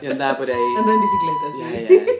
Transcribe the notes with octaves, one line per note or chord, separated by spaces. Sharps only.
B5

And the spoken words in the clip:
Y andaba por ahí. Anda en bicicleta, sí. Ya, ya.